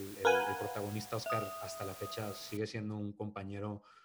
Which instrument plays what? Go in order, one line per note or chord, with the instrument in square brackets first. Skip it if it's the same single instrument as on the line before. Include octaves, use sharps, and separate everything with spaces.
[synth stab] A#4 B4 G#5 [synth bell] F5 F#5
[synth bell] E5 D#6